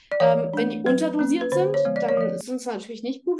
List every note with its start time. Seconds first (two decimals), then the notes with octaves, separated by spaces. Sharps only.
0.12 D5
0.20 E3 C#5
0.53 A3 D4
0.86 F#3 B4
1.19 A#3 C#4
1.41 B4
1.52 D3 C5
1.74 C#5
1.85 F3 G#3 B3
1.96 D5
2.09 C#5
2.17 F3 D5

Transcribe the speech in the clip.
Ähm, wenn die unterdosiert sind, dann sind es natürlich nicht gut.